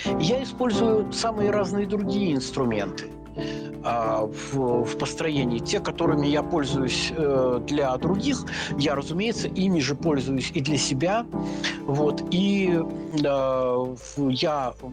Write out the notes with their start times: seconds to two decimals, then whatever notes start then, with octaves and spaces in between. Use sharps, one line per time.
0.05 C2 A#2 G3 C4 G4
0.72 C2 A#2 G3 C4 G4
1.38 C2 A#2 G3 C4 G4
2.04 C2 A#2 G3 C4 G4
2.70 D3 A3 E4 A4
3.36 D3 A3 E4 A4
4.04 D3 A3 E4 A4
4.70 D3 A3 E4 A4
5.35 D2 D3 F3
6.02 D2 D3 F3
6.69 D2 D3 F3
7.35 D2 D3 F3
8.01 E2 D3 G3
8.68 E2 D3 G3
9.34 E2 D3 G3
10.00 E2 D3 G3
10.67 E3 G3 D4
11.33 E3 G3 D4
11.99 E3 G3 D4
12.65 E3 G3 D4